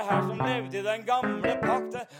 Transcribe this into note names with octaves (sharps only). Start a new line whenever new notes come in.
C#3 F#3 G3
C3 C4
G#3 C4
C4 E4 A#4 C5 C#5 E5
A3 D4 F#4